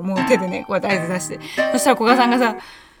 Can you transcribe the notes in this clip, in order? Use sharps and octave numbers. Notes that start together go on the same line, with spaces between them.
A2 D#3 F#3 C4 E4 A5
G5
A#2 D#3 G4
C4 F#4 D5 D#5 G5
F#3 G#3 A#3 B3 F#4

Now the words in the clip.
もう手でね、こうやって合図出して。そしたら古賀さんがさ、